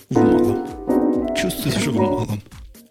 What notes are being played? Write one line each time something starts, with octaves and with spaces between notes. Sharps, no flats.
B3 D#4 F4 A4
G4
B3 C4 D4 D#4 F#4 G#4
E5
A#3
D4 F#4 C#5 A#5 B5